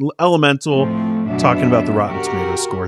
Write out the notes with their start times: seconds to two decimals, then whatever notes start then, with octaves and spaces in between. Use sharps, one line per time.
0.71 A2 F3 A3 C4
1.28 F#2 B2 F#3 D4 E5
2.06 F#4 G4 A#4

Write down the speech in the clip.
Elemental talking about the Rotten Tomatoes score.